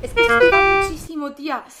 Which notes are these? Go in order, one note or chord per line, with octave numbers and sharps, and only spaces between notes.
A#4
A#3
B4
G4